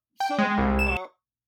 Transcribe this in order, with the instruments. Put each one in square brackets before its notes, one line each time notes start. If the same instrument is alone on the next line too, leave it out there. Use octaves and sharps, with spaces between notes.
[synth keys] G5
G#3
C2
E7